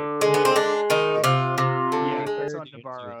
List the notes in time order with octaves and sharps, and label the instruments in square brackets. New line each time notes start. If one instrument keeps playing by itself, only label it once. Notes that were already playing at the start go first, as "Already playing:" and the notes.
Already playing: [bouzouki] D3
G#3
B3
C4
G#3 D4
D#3 D#4
C3 F4
C3
D3
G#3